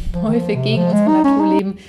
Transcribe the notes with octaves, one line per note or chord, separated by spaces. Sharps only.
F3
D#3
F3
C3
F3
G#3
D#4
C#4
D#4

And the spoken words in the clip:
häufig gegen unsere Natur leben,